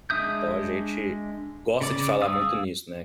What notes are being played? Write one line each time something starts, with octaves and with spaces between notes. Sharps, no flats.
G#3 D4 E5 D#6 G6
C#3 D5 D6
G#4 F5 D#6 E6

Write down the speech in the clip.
Então, a gente gosta de falar muito nisso, né?